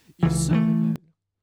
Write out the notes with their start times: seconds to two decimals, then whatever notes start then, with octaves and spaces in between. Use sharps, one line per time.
0.23 C#2 E3
0.51 E3 F3 A3